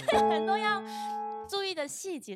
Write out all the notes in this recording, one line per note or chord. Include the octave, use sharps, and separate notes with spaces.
A3 G#5